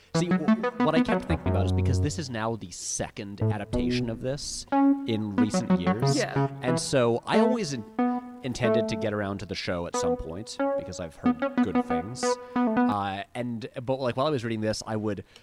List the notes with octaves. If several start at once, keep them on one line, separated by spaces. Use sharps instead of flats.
E3
F#3
A3
B3
B3
B3
A3
F#3
E2
F#2
A2
B2
C#4
B3
F#3
F#3
F#3
C#3
C#3
E3
A3
B3
A3
B3
C#4
B3
C#4
B3
B3
B3
B3
B3
A3
B3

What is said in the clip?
See, w- what I kept thinking about is because this is now the second adaptation of this in recent years. Yeah. And so I always in- intended to get around to the show at some point because I've heard good things. Uh, and but like while I was reading this, I would